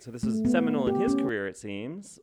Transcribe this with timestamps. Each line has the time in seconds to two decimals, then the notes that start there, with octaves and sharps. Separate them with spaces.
0.23 A3
0.45 B3
0.87 G4
1.08 C#4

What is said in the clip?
So this is seminal in his career, it seems.